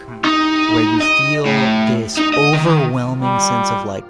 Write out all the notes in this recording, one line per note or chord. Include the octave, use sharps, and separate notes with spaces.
D#4
D#5
A2
D#4
D#5
D#3
G3